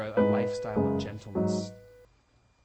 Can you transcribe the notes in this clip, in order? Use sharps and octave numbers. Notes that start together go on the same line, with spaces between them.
G#2 G#3 B4
F#2 C#3 G#3
G#2 F#3